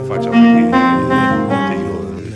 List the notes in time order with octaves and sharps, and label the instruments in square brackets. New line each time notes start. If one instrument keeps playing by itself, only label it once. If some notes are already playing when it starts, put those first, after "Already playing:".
Already playing: [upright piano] C3
F3 A#3 F4
[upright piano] F2 [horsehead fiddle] A#3
[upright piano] D#3 A#3 F4
[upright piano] F2 [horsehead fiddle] C4
[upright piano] C3 D#3
[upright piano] G#2 [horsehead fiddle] C4
[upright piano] D#3 A#3 F4
[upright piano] G2 [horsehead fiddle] C#4
[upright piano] G3 F4